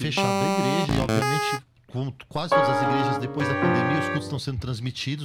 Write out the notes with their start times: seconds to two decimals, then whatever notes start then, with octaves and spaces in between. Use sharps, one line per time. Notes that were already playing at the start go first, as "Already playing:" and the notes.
0.17 G3
0.89 A1
1.08 A2
1.22 G#4
2.52 C#4 D4 G#4 A#4 C#5 B5
2.83 C#3 A#3
3.39 G2 G3 G4 C#5 G5
3.62 F3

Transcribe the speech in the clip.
fechado da igreja, Sim. e obviamente como quase todas as igrejas, depois da pandemia, os cultos estão sendo transmitidos